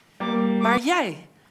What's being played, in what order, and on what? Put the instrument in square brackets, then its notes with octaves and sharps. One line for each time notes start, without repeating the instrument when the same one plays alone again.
[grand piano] G3 A#3 [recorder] D6
[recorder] D6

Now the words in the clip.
Maar jij,